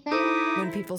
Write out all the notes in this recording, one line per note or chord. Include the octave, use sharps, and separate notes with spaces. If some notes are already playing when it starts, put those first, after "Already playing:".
D#4 E4 A4 C5 D6 D#6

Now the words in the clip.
thing. When people